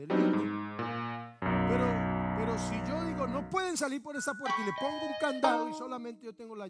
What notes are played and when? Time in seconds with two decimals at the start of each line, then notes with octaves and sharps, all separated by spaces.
0.10 F#3 G3 B3 C4 D4 D#4
0.33 G#2
0.79 A#2
1.42 B1 F#2
4.13 F#6
4.46 G5 B5 C#6 B6
4.78 D#5 G#5
5.44 D#4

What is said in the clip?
es libre. Pero, pero si yo digo, no pueden salir por esa puerta y le pongo un candado y solamente yo tengo la